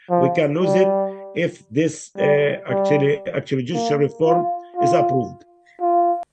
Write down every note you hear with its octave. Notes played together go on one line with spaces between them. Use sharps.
F3
G3
G3
G3
A#3
F4
F4
F4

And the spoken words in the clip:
We can lose it if this uh, actually actually judicial reform is approved.